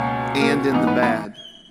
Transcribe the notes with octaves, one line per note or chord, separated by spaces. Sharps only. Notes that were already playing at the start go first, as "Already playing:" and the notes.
Already playing: C#2 B2 A#3 C#4
A#3 A#4
G#2 E3 B3 D#4
B3 B4
B3 B4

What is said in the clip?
and in the bad.